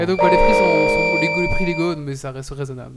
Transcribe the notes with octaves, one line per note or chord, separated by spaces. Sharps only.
G#2 A#4 C5 D5 A#5 D7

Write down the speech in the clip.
Et donc, bah, les prix sont, sont Lego, les prix Lego, mais ça reste raisonnable.